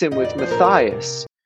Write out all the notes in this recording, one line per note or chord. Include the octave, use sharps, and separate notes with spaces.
F2 D#5
D5
F3 C5
A#4
F2 A#4
C3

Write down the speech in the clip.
him with matthias